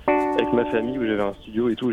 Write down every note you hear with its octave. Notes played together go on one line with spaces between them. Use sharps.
D4 F#4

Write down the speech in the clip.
avec ma famille où j'avais un studio et tout.